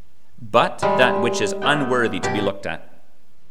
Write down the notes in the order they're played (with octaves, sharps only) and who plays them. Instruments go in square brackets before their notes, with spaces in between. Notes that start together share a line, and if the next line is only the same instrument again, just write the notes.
[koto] G3 [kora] G#3
[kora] A3 B3 G5
[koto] B2 G4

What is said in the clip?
but that which is unworthy to be looked at.